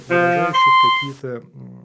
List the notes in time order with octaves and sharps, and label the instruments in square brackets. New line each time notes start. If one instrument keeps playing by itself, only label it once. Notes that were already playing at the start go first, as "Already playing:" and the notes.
[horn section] F3
C6